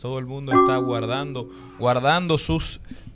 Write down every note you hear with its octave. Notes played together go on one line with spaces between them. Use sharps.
C#4 F#4 D6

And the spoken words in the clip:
Todo el mundo está guardando, guardando sus